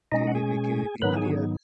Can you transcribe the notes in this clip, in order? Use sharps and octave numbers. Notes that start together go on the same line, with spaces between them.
B2 G#3 C#4 D#4 D#5
F#5
G#4 G#5
G#2 D#3 F#3 B3 D#4 B4 B5
G#4 G#5
F#4
G#4